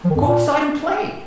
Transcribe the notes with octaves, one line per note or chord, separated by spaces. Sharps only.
F3
D#3
F2
G2
A#2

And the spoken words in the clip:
Go outside and play.